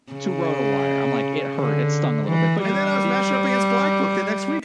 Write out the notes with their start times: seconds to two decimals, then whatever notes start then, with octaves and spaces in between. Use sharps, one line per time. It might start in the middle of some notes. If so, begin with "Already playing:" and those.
0.13 C#3
1.56 D3
2.28 E3
2.64 G3